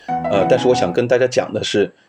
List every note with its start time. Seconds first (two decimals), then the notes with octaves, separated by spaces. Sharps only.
0.08 E2 F#5
0.24 E5
0.33 C#3 E3
0.41 F#5
0.57 E2 G#5
0.73 F#5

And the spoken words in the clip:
呃，但是我想跟大家讲的是，